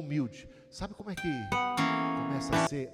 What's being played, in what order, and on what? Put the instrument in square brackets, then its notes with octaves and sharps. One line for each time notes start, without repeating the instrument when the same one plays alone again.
[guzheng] G5
[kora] B3 [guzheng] F#5
[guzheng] E3 A#3 C#4
[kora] E3 [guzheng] C#4 D4 G4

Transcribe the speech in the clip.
humilde. Sabe como é que começa a ser